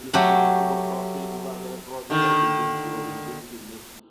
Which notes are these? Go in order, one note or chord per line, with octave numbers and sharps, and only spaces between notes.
F#3 A3 G4 F#5
D3 D#3